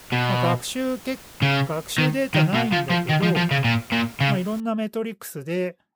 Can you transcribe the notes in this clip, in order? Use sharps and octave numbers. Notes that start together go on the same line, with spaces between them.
B2
C#3
D#3
D#3
B2
F3
F3
D#3
F3
F3
C#3
A#2
A#2
C#3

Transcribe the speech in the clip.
まあ、学習結学習データないんだけど、まあ、いろんなメトリックスで、